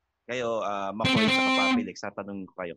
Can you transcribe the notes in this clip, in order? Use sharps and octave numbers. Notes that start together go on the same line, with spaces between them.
C4
A3
C4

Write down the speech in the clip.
Kayo, ah, Makoy, at Papilex, tatanungin ko kayo.